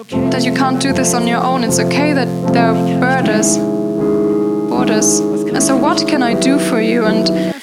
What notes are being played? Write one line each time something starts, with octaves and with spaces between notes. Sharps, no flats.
C3 F3 A3 C4
C3 F3 A3 C4
C3 F3 A3 C4
C3 F3 A3 C4
D#3 G#3 C#4 E4 G#4
D#3 G#3 C#4 E4 G#4
D#3 G#3 C#4 E4 G#4
D#3 G#3 C#4 E4 G#4
D#3 F#3 B3 E4 G4
D#3 F#3 B3 E4 G4